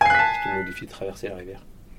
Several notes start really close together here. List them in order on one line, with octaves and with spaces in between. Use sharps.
G#5 C7 F#6 B6 A5